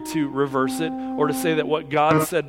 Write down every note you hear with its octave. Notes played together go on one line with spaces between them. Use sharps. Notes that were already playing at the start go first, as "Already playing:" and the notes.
Already playing: D#4
C#4
C4
D#3